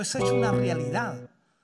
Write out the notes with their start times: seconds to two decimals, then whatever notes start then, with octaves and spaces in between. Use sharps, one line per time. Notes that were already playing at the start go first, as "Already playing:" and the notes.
0.18 B1 G3 B3 C#6 D#6
0.53 B2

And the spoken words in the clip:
es hecho una realidad.